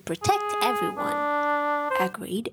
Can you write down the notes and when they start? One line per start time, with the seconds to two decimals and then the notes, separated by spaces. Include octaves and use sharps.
0.22 G#4
0.97 D4
1.90 C5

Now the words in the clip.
protect everyone. Agreed